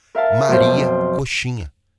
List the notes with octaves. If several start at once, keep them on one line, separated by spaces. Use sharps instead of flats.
A#4 E5 F5 A5
F2 B2 F#3 C5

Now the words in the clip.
Maria Coxinha.